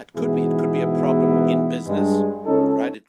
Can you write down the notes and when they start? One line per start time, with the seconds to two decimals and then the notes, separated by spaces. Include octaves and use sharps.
0.15 G#2 B2 E3 B3 E4 G#4
1.86 G2 G#3
2.46 C#2 C#4 D#4 A4